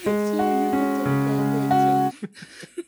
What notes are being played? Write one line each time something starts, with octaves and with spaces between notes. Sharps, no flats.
G#3
F#4
C#4
C#3
G#3
F#4